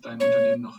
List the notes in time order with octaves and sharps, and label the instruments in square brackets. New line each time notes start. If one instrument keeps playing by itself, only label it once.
[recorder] C#5